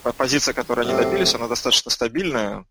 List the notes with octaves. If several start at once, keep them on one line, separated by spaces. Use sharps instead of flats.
F#2 A2 C3 A3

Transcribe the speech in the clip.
позиция, которой они добились, она достаточно стабильная.